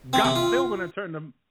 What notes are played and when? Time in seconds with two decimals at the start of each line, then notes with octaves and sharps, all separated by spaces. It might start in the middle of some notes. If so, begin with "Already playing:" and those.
0.13 C4
0.24 C3
0.35 F4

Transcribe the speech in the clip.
God's still going to turn the,